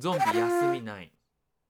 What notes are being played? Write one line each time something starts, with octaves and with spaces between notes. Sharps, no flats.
C5
G5
B5
F4